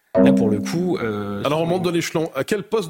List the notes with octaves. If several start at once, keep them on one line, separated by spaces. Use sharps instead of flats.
G3 C4 A#4 C#5 E5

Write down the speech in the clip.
Là, pour le coup. Euh, Alors, on monte de l'échelon. À quel poste